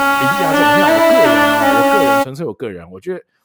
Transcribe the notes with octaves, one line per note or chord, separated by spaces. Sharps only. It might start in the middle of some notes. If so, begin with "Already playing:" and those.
Already playing: C#4
D4
E4
D4
C#4